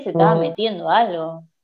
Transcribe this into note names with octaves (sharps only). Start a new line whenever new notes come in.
E3